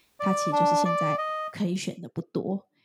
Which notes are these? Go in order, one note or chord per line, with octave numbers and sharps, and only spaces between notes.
D5
D4
D5
D#5